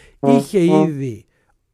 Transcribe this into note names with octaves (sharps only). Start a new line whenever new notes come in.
C#3
D#3